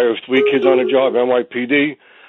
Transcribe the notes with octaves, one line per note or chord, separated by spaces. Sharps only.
G#4
F#4